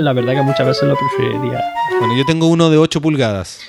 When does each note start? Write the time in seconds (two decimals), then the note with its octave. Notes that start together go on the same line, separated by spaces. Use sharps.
0.17 F#4
0.34 G#5
0.47 E5
0.64 A4
0.77 C#5
0.94 B5
1.11 G4
1.32 D4
1.53 F5
1.75 A#5
1.90 F#4
2.01 B5